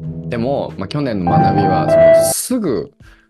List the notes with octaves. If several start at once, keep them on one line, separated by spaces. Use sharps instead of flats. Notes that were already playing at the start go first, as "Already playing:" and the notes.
Already playing: E2 D#3
G#1 G#2 D#3 G5
G5
E5